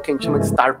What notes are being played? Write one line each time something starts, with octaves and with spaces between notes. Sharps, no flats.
G2 C3 E3 G#3 A3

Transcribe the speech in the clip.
que a gente chama de star